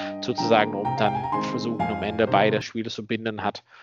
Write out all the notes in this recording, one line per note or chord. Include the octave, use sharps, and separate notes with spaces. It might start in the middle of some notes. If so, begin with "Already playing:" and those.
Already playing: G2 D#5 G5
D3 F3 A#3 G5 A#5
C3 G5 A#5
F5
G5
G#5
A#5
D#3 G#3 C4 G#5 C6
F2 F5 G#5
C3 D#3 C5